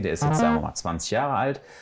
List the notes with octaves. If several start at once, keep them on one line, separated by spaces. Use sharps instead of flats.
D3
D#3
A#3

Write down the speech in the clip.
der ist jetzt, sagen wir mal, 20 Jahre alt